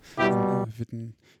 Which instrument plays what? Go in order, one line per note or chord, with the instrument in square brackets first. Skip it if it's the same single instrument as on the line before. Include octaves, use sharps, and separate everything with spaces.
[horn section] B2 G3 E4 G4